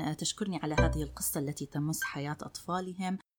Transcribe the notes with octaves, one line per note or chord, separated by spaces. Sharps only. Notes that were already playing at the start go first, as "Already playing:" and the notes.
B1 B2 D5 B5 G6
G6